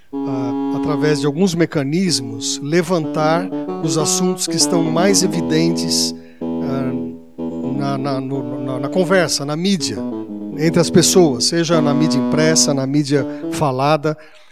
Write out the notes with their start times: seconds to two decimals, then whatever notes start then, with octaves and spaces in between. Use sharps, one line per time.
0.13 C#3
2.07 C#3
3.03 D3
3.20 F#2
3.35 F#2
3.52 D3
3.68 F#3
3.83 E3
4.00 F#3
4.48 E3
4.60 D3
4.73 C#3
4.85 B2
4.96 G#2
5.08 F#2
5.21 G#2
5.33 E2
6.41 E2
7.38 E2
7.50 E2
7.63 E2
7.74 G#2
7.87 G#2
7.98 A2
8.11 C#3
8.34 D3
9.79 C#3
9.96 B2
10.11 A2
10.28 G#2
10.40 G#2
10.52 F#2
10.64 E2
10.77 E2
11.73 B2
13.18 D3
13.43 E3